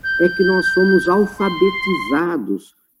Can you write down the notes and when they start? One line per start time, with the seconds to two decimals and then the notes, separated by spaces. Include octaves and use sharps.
0.04 G6
1.38 C6